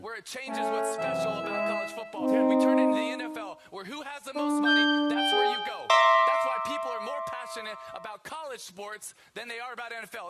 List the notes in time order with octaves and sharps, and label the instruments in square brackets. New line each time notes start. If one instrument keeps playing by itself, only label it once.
[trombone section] A3 C#4
[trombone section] F#2 C3 E3 [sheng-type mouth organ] E5
[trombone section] G#3 E4
[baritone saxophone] C4 [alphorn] D#4
[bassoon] D4
[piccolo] G6
G5
[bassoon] G#4
[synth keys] E5 A#5 C6 D6